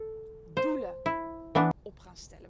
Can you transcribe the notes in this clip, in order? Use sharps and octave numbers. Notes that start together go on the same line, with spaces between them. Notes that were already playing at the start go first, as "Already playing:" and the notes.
Already playing: A4
C5
E4
E3 B3 D4